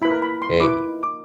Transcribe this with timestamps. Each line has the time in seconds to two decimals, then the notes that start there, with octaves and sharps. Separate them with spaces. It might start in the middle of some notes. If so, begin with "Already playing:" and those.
0.02 E4 B4 B5
0.22 B5
0.42 C6
0.60 E4 B4 D6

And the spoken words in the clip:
Ey,